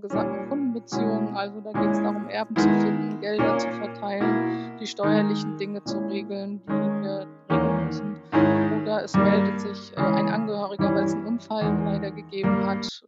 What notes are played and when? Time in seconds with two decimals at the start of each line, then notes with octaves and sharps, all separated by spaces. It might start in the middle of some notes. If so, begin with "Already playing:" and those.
0.10 A#2 G3 C#4
0.92 B2 G#3 C#4 E4
1.74 A#2 G#3 C#4 E4
2.56 D#3 G#3 B3 E4
3.38 A#2 A#3 C#4
4.20 B2 A#3 E4
5.03 D#3 G#3 D#4
5.86 A#2 G#3 C#4 E4
6.67 D#3 G#3 C#4
7.50 E2 D#3 A#3 C#4
8.32 G#2 D#3 G#3 C#4 E4
9.14 G2 G3 A#3
9.97 C#3 E3 G#3 C#4
10.79 G2 E3 G3 C#4 E4
11.61 E2 D#3 G#3
12.43 G2 G3 A#3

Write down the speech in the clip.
gesamten Kundenbeziehungen. Also da geht es darum, Erben zu finden, Gelder zu verteilen, die steuerlichen Dinge zu regeln, die wir regeln müssen oder es meldet sich äh, ein Angehöriger, weil es einen Unfall leider gegeben hat.